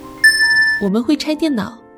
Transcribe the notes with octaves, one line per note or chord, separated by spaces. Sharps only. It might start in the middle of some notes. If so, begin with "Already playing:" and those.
A6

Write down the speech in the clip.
我们会拆电脑，